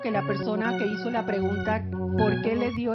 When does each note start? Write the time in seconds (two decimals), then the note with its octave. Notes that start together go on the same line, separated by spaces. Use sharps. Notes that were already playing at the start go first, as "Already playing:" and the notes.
Already playing: C#5
0.15 C#3
0.39 F#3
0.65 F#3 F#5
0.90 F#3
1.17 F#3
1.42 F#2
1.67 F#2
1.93 F#3
2.18 B2 G#5
2.44 G#3
2.56 C#6